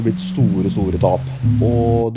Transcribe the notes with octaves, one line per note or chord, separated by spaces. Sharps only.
F#3
C3 F3 F#3 A3
E2
C3
D2 A2 B3 C4